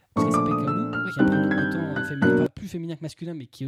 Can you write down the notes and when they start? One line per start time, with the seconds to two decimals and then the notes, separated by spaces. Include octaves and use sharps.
0.16 A#2 F3 A3 D4 C#6
0.34 D6
0.51 D#6
0.67 E6
0.93 F6
1.19 G2 D#3 G3 C4 F#6
1.32 G6
1.51 G#6
1.58 G6
1.96 F#6
2.22 B2 F#3 A#3 D4 F#6